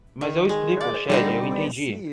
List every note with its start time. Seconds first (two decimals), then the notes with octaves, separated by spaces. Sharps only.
0.21 D#3
0.49 G#3
0.81 D5
1.10 D3 G3 C4 D#4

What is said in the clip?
Mas eu explico, Cara, Chad, eu, eu, conheci, entendi.